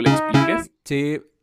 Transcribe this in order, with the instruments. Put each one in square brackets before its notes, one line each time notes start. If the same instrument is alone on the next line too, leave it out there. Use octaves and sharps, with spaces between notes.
[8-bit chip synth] C#3 C#4 [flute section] D#4
[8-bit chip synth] C#3 C#4 [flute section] E4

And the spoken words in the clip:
la expliques. Sí,